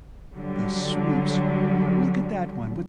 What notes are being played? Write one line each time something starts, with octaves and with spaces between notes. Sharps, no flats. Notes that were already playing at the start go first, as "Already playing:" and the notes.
D3 F#3 G3